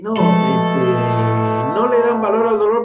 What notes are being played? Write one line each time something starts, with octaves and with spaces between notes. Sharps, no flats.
B2 F3 G#3 A3 A4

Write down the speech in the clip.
no, este, no le dan valor al dolor